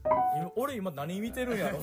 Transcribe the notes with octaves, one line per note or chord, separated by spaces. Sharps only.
D#5
B5
F#5